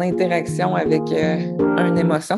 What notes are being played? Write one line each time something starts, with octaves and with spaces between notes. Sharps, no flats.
A#3 F4 G#4
D#3
A#3 F4 G#4
F3
A#3 D4 G4 A#4
F3